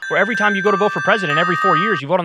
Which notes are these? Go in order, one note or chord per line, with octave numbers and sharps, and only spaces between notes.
G6 A6
G6
D6
G6
D#6 A#6
D#6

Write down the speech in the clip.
where every time you go to vote for president, every four years, you vote on